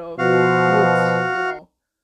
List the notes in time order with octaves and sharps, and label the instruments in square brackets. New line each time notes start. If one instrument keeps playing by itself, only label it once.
[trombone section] B2 F3 [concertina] F#4 F5